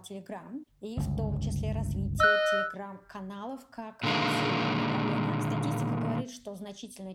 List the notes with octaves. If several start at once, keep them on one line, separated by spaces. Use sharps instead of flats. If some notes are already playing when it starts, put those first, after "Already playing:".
G1 C#2
D#5 E6 F#6
A#2 D3 D#3 G#3 A#3